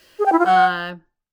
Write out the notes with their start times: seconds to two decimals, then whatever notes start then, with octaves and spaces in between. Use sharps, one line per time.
0.19 G#4
0.26 G5
0.32 E4
0.39 F4
0.46 F#5